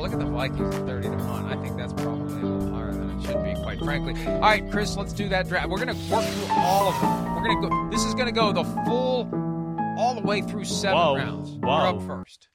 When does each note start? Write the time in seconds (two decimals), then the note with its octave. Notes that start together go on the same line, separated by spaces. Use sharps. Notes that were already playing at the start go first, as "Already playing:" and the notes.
Already playing: G1
0.13 D3
0.59 G2
1.05 G1
1.51 G1
1.97 D3
2.42 G2
2.88 G1
3.27 D5
3.34 A1 D#5
3.81 E3
4.26 G2 E5
4.73 A1
5.19 A1
5.64 E3
6.11 G2 E5
6.50 A5
6.56 A1 G#5
6.80 B5
6.91 A#5
7.02 A#1 A5
7.26 A#5
7.38 A#5
7.48 E3 B5
7.71 C6
7.94 A2 C6
8.41 A#1
8.77 G#5
8.86 A#1 A5
9.33 E3
9.78 A2 G#5
10.24 A#1
10.70 F#1
11.16 D3
11.63 F#2 A5